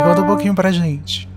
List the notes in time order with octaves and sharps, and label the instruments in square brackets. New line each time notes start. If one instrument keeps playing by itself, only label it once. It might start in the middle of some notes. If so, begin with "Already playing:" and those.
Already playing: [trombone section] D4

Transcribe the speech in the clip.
Conta um pouquinho pra gente.